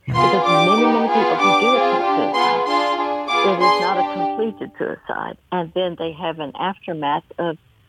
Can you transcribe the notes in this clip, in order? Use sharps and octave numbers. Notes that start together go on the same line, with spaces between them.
B3 F4 G#4 C6
D4 G4 D6
B3 D#4 G4
B3 F4 G#4
D4 G4 D6
C4 F4 G#4
D4 G4
B3 F4 G#4 C6
D4 F4 G#4 C6
D4 G#4
B3 F4 G#4 D6
D4 G#4 C6
D4 G4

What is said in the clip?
Right. Because many, many people who do attempt suicide, it is not a completed suicide. And then they have an aftermath of